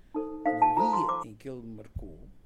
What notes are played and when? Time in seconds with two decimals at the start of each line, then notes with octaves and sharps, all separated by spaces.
0.14 D#4 A4 C5
0.46 D#4 A4 C5 F5
0.62 A5
0.77 F4 A4 C5 A#5
0.93 C6
1.08 C5 D6